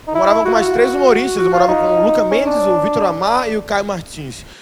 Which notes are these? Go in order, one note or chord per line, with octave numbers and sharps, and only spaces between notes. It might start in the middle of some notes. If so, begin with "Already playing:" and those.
D#4
E4
F#4
F4
F#4
F#4
F4
D#4
C#4
D4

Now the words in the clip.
Eu morava com mais três humoristas. Eu morava com o Luca Mendes, o Vitor Amar e o Caio Martins.